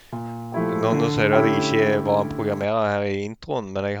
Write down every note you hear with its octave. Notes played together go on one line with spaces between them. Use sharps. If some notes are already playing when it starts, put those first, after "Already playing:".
A#2
F3 A3 E4 G4
D3
A3 C#4 E4 G4